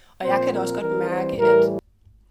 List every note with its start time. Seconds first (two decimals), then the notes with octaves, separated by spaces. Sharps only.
0.23 A#2 F3 C4 C5
0.52 A#4
0.80 E3 G3 C4 A#4
1.09 C5
1.37 A2 E3 G3 A#4